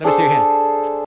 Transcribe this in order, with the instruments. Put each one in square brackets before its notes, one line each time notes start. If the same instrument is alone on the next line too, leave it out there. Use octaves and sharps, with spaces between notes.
[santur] D4 G#4 A4 C5